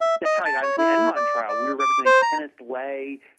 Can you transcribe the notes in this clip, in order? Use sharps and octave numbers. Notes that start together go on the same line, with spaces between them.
E5
D#5
A5
C#5
E4
D5
D5
D6
C5
A#5